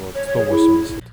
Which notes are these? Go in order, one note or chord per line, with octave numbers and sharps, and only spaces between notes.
C#5
C#5
G#4
E4